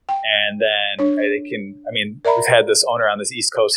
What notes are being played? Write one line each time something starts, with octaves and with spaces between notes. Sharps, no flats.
G5
D4 C#5
A#4 D5 E5 A#5 B5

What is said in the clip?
And then they can, I mean, we've had this owner on this East Coast.